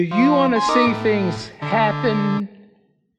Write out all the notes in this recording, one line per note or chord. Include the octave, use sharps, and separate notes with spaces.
F3
G#5 C6
D#4 A#4 D6
A2
D3